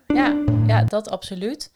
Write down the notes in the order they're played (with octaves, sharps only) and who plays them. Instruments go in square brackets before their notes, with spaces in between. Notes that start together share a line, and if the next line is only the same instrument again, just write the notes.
[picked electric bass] D4
A2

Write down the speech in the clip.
Ja, ja, dat absoluut.